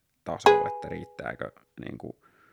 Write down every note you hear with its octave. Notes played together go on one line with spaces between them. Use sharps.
G#4 B4